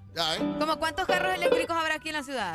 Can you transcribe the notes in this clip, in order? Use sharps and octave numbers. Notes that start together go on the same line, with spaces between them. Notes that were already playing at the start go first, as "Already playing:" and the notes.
E3 G3 B3 D4
F3 C4 B4 D5
C5
B4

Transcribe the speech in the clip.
Ya, ¿eh? ¿Como cuántos carros eléctricos habrá aquí en la ciudad?